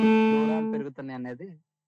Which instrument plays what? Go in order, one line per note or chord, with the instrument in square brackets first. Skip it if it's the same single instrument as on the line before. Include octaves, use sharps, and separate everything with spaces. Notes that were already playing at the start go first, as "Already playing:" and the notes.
Already playing: [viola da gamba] A3